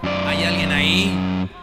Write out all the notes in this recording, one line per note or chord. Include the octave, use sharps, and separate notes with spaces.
F#2 D5